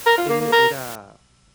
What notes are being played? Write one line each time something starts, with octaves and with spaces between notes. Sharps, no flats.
A#4
F4
A#3
A#3
A#4